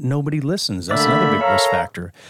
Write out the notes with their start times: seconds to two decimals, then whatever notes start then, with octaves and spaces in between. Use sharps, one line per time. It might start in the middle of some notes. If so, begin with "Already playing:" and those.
0.91 D3 A3 A#3 D5 E5 B5
1.41 A4 A#4 C#5 F5 A#5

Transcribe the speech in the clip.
nobody listens? That's another big risk factor,